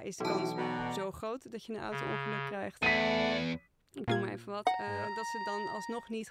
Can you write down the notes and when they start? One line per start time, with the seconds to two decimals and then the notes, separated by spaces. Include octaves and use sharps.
0.21 B1 E3 E4 F#4 A5 D#6
0.57 B2 D5 A#5
1.90 C#3
2.83 E2 A3 D5 F#5 B6 D#7
4.08 A#2 F4 G#6
4.67 F#5 A#5